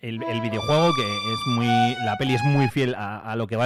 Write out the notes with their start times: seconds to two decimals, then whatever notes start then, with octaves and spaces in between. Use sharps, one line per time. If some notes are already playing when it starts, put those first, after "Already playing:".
0.20 E4
0.56 D6
1.63 F#5
2.28 G#5